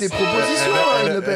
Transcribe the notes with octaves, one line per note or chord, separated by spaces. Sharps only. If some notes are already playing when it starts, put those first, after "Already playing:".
E4 A4 D#5 E6
C#5 E5 B5 E6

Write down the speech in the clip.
des propositions, Elle a- Marine elle a- Le Pen.